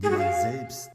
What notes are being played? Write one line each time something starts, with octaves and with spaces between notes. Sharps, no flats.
G#4
F#4
F5